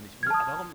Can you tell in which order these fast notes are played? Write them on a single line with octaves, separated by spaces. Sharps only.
G#6 F6 A5 D#6